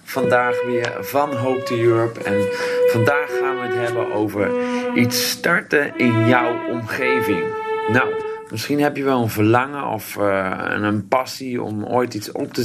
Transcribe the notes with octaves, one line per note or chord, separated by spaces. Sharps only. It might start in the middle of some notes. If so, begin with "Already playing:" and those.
B4
C#5
B4
B4
F#4
B3
E4
A4
A4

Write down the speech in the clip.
Vandaag weer van Hope to Europe. En vandaag gaan we het hebben over iets starten in jouw omgeving. Nou, misschien heb je wel een verlangen of uh, een passie om ooit iets op te